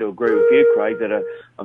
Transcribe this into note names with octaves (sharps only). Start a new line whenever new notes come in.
G#4
A#4